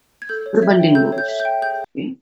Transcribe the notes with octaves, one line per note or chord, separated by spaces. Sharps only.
G#6
A4 G6
C#5
E5 G#6
G5
A4 G6
C#5
G6
E5
G6
G5
G#4 G6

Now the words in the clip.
Berbanding lurus okay,